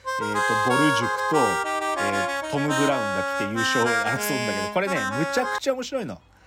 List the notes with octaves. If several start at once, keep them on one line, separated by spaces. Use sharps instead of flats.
C5
A#4
G#4 C5
A#4 C#5
G#4 C5
G#4 C5
G4 A#4
D#4 G4
D#4 G4
C#4 F4
C#4 F4
C#4
D#4
C#4
C4 D#4
C#4
C4
A#3
A#3
G#3
C#4
C4
C#4
G#4 C5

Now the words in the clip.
えっ、と、ボル塾と、えっ、と、トム・ブラウンが来て優勝を争うんだけど、これね、むちゃくちゃ面白いの。